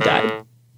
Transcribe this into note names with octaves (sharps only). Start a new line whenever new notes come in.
A2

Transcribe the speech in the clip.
died.